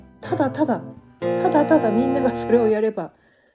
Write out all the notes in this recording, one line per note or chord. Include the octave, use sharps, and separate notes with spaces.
A2 C3
A#2 F3